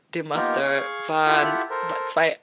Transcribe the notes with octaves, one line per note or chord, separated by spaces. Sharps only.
A#3 B3 D#4 F4 G4 A#4
G#4 F5 C#6
E4 F4 G4 A4 E5 F#5
A4 A#4 C5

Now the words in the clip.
dem Master waren zwei